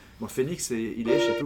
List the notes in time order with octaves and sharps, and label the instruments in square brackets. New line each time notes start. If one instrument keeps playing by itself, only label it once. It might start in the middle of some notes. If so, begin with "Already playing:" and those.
[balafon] F4 D5 [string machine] A#4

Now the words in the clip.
bon, Phoenix, il est chez tout